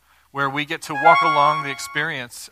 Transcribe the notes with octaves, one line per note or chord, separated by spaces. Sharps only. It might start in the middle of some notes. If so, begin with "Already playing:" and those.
G#5
F5
C#6
C#6